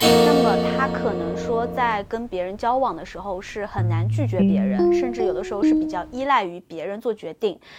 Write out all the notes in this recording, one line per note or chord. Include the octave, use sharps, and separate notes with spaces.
F2 A#3 D#4 F#4 A4 B5
A2
G3
F4
F#4
D#4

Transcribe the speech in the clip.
那么他可能说在跟别人交往的时候是很难拒绝别人，甚至有的时候是比较依赖于别人做决定。